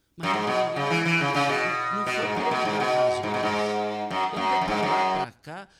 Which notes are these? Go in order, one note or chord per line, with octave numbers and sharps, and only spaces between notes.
F#2
G#2
B2
C#3
E3
E3
C#3
C#3
B2
B2
G#2
F#2
B2
G#2
B2
G#2
B2
G#2
F#2
F#2
F#2
G#2
F#2